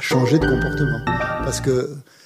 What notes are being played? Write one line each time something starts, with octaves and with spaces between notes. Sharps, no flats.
D#3 B3 G4 A#5
A1 D3 G4 F#6 G6
F2 B2 D5 A5 E6 A#6
D#5 G5 D6 F6
A#1